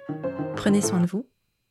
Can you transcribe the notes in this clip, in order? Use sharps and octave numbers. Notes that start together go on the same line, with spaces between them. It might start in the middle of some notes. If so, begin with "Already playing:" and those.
Already playing: C#5
D#3
F#2 C5
D#3
G#2
D#3
A2 A4